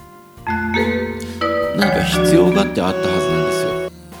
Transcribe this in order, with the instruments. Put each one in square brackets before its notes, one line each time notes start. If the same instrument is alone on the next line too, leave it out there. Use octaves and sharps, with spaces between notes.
[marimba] F2 A3 F#6
A#3 G4 A4 B4
E4 B4 D5 D#6
D2 D#3 F3 G#3 C#5 G5
F3 D4 F#4 D5
B3 G#6
[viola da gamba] E3 F#4 C#5